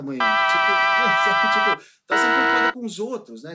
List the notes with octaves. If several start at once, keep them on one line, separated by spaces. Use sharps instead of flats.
E5 G5 B5 D6
E4 A#4 F#5